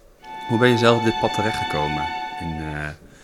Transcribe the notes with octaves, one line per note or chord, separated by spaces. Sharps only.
F#5 A5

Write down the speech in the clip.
hoe ben je zelf op dit pad terechtgekomen? In, eh,